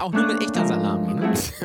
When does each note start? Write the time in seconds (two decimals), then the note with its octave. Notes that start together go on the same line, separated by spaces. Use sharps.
0.13 A3 A#3 C#4 D4 F#6
0.54 F3 G#3 A3 A#4
1.08 D#6
1.21 F#3 A3 B3 C4 E4 G#4